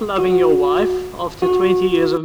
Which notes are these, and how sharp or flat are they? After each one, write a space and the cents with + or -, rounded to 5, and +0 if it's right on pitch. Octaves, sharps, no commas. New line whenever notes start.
F#4 -15
F#4 -25